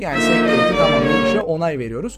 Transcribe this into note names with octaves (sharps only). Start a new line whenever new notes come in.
D3 F3 A#3 D#4 E5
D#5
D3 G3 A#3 D5
C#5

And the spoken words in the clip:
Yani SEC dedi ki tamam bu işe onay veriyoruz.